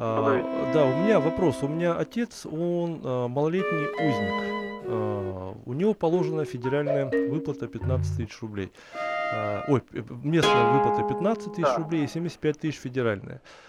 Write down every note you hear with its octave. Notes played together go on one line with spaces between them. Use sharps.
C4 E4
G#4 D5
G#3 A#4 D5 F5 B5
F#4
F#4
A#5 F6
C5 C#5 D#5 E5
C#4 A#4 A#6
F#2 D3
D#5 F5
G#3 F5 G#5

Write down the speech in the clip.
А, да, у меня вопрос. У меня отец, он а, малолетний узник. А, у него положена федеральная выплата 15 тысяч рублей. А, ой, местная выплата 15 тысяч да. рублей и 75 тысяч федеральная.